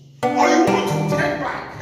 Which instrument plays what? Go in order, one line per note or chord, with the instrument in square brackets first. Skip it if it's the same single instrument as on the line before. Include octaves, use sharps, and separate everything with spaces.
[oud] B3 [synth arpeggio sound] D4
[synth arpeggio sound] F4
[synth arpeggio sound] G3 [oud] D4
[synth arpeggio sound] D#3
D4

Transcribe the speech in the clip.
Or you want to turn back?